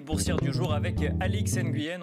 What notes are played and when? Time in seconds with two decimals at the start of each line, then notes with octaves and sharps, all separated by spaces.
0.12 E2 G2
0.26 E2 G2
0.41 C3 E3
0.54 B2 D#3
0.69 F#2 A2
0.96 E2 G2
1.24 F#2 A2
1.52 A2 C3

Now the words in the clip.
boursière du jour avec Alix Nguyen.